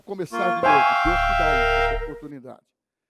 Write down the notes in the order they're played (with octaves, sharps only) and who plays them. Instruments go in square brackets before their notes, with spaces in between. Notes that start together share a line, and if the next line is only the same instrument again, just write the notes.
[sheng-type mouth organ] A#3 F4 [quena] C#6
[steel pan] C5 G#5 [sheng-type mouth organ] E5 F5 G5
[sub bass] D1
[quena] A#4